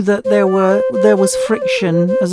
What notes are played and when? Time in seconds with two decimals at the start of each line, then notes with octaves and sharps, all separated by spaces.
0.24 C5
0.47 D5
0.71 C5
0.93 C5
1.16 C5
1.31 C5
1.46 D5
1.62 C5
1.77 A#4
1.92 C5
2.07 C5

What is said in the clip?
that there were there was friction as